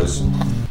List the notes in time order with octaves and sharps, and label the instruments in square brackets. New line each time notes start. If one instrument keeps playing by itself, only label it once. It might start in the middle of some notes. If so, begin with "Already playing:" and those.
Already playing: [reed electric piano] C#2
C#3 G3
A#2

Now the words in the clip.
Eso